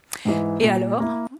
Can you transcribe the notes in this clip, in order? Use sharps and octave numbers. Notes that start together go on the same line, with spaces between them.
G#2 E3
A#2
A#3 E4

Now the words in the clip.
Et alors,